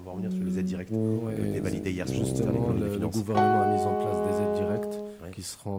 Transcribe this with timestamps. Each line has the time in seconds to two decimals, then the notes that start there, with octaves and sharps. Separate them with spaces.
0.13 F#3
0.90 A2
1.28 G#1
2.04 C2
3.35 G#3 F#4 F#5